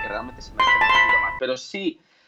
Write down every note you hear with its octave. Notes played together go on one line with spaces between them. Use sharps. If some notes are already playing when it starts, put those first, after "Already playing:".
Already playing: A5
C6
B5
A5
C6
B5
B5